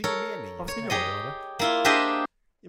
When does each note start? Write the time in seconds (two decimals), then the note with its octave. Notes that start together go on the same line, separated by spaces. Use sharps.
0.04 A4 A#4 C#5
0.68 C#5
0.90 G4 G#4 D#5
1.59 A#3 E4 F4
1.85 D4 G4 G#4 C5 D#5 E5